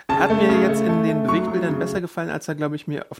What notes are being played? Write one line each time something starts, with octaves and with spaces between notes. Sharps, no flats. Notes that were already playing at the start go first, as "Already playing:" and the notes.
C#3 A5
A3
C#3
A3
A3
A3
F#3 C#6
F#3
C#3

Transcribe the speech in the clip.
Er hat mir jetzt in den Bewegtbildern besser gefallen, als er, glaube ich, mir auf